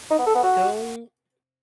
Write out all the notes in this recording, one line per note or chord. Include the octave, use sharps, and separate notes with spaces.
D#4
B3
A4
B3
F#4